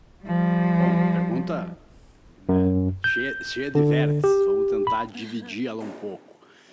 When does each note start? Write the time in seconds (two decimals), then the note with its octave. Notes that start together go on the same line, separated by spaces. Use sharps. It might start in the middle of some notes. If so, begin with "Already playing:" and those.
0.25 F3 G3
2.49 F#2
3.04 G6
3.75 D3
4.24 G4
4.87 B5